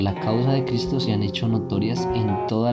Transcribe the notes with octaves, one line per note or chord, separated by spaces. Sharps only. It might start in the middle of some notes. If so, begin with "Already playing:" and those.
F3 F#3
D#3
F3
C3
C3
F2
C4
C4
C3
F2
A#2 F#3
F#4
G#3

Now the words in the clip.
la causa de Cristo, se han hecho notorias en toda